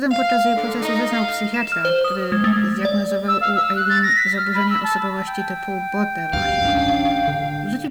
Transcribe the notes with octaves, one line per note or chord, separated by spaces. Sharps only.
F5
D3
D#4
F5
E7
F6
C5
D#6
G#3
A3
D5
E6
F5
E6
F#6
A6
A#6
B6
F6
B5
E6
A5
G5
D2 G2 F5
A1 C#4 D4
D3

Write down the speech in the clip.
tym podczas jej procesu zeznał psychiatra, który zdiagnozował u Eileen zaburzenie osobowości typu borderline. Zwrócił